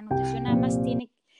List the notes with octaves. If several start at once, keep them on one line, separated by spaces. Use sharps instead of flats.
C2 G4 G5
A#2 F3 C4